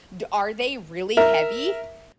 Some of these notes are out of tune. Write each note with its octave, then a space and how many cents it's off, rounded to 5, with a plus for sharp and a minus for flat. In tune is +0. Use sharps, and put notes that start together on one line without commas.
A#4 +0 E5 +0